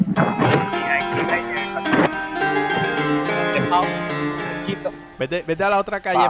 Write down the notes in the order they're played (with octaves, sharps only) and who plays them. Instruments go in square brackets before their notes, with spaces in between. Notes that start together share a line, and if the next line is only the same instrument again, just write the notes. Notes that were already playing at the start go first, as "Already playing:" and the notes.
[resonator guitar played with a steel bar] A#2 G#4
G3
A#2 F4
G3
A#2
G3
A#2 D#4
G3
F4
D3 G4
G#4
F3 G#3 G4
A#3
D3 C4
F3 G#3
D3
F3 G#3
D3
F3 G#3